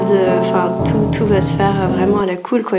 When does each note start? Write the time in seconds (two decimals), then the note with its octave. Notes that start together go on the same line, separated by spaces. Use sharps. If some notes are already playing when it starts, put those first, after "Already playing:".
Already playing: C3 F#3 A3
0.27 C3 F#3 A3
0.79 E1 D#2 C#3
1.32 E1 D#2 C#3
1.86 F#2 D#3 G#3 C4 F#4